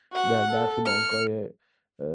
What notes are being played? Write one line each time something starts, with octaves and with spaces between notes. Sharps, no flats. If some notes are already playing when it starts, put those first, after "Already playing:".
F#4 F#5
A4
F6 C#7